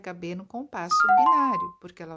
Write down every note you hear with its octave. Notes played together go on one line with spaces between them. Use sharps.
D#6
F6
F#5
A5
C6